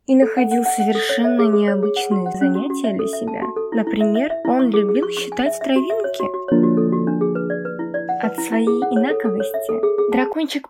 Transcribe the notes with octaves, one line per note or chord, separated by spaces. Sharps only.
A4
F#5
F#5
F#5
F#5
A4
C#5
E5
G#4
G#4
C#5
G#4
F#5
F#4
F#5
C#4
F#4
F#4
E5
A4
E5
A5
F#4
A4
E4
E4
E5
E5
E5
E4
C#6
G#4
G#4
C#6
C#6
G#5
E5
E5
F#4
E5
C#5
F#4
F#4
C#5
F#4
A4
F#4
D4
G#4
B4
D5
B4
E4
D5
F#5
B4
E4
E4
G#4
F#5
C#5
A4
A4
C#5
E5
A4
G#4
G#4
A5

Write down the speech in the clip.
и находил совершенно необычные занятия для себя. Например, он любил считать травинки. От своей инаковости дракончик